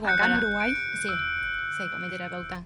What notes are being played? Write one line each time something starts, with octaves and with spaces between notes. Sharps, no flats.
F#6 G6 C#7
D7
E6